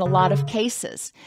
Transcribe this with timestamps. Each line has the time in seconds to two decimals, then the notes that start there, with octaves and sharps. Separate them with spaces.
0.06 C#3
0.19 D3
0.31 C#3